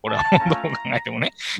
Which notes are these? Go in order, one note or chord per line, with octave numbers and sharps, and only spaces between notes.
A5
A3 C#4 F4 A#5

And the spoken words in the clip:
これはどう考えてもね。